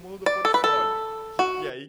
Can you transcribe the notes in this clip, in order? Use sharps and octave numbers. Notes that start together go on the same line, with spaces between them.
D5
A4
B4
A4
F#4